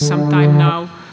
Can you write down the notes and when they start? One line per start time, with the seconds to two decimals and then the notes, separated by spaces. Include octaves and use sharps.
0.01 D3